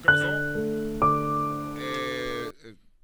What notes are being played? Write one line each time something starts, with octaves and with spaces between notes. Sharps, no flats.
D3 F#6
A3
D3 D6